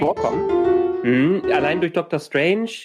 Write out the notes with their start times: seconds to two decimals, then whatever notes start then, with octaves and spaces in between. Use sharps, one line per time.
0.17 A4
0.32 G4
0.49 F4
0.65 F#4
1.44 F#4
1.59 D#4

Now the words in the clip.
vorkommen. Mhm. Allein durch Doctor Strange.